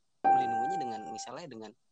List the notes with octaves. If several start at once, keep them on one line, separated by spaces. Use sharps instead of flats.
G5